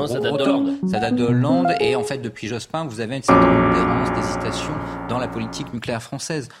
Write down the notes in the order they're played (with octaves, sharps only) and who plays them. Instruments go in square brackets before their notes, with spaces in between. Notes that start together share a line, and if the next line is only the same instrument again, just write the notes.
[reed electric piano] G#4
C#5
C#4
F#3
F#5
B3
B2
C4
F5
G#4
[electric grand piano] A#1 F2 F#3 C#4 D6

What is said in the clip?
non, ça date de Hollande. Ça date de Hollande et en fait depuis Jospin, vous avez une certaine nombre mm. d'errances, d'hésitations dans la politique nucléaire française.